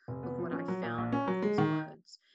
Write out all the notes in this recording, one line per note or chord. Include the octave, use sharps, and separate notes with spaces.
F1
B3
F3
C#4
F#3
A#2
A#1
C#4
F#3
G#3
D#3